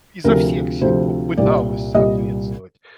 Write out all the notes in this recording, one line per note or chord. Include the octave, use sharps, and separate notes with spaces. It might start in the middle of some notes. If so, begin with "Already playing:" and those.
D2 C3 F3 A#4
D2 C3 F3 C5
C2 A#2 G3 D5
C2 A#2 G3 D#5